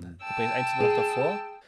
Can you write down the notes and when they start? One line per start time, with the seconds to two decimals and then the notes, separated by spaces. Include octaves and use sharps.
0.22 G5 A5 E6
0.80 G#4